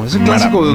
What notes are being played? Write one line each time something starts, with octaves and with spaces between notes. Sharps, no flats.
A#3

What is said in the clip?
de- Es un Mara- clásico de otoño.